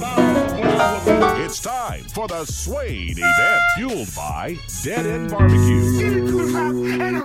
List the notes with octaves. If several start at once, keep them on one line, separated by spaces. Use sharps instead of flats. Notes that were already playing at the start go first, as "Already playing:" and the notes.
B2 F3 B3 D#4
C#4
B2 D3 E4 G#4
D#5 F5 G5 A#5 D#6
A3 D#4 E4
G4 A4 F#5 C#6 D6
F5
E3
G1 G2 B2 D#3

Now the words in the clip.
bow when I whoop him. It's time for the Swain event, fueled by Dead End Barbecue. Give me two shots and a